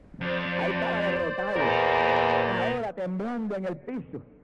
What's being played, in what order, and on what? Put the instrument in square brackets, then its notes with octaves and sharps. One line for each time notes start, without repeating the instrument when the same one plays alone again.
[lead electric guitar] F2 [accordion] C5 D5
[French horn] E2 [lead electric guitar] A#2 A#4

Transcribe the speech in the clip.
ahí estaba derrotado, ahora temblando en el piso,